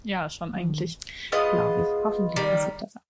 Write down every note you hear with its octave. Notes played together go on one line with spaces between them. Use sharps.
B3 F4 G#4 D#5
D#3 G3 D5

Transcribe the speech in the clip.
Ja, schon eigentlich. Mhm, Glaube ich. Hoffentlich passiert das auch.